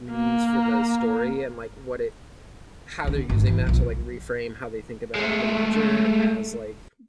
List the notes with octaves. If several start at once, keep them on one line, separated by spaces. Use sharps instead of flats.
A#3
D2 D3
G#1
E3
B1 F3
G#3 A3